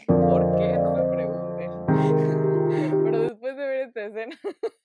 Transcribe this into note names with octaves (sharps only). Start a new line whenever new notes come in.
F2 D3 F3 A#4 D5
F5
C5 D#5
C5 D#5
D5 F5
C5 D#5
C3 D#3 G#3 C4
G#4
A#4
G4
G4
F4
F4
D#4
G4
F4